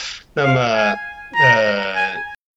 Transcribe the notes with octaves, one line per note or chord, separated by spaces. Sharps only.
F5
G#5
A#5
G#5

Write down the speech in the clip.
那么，呃，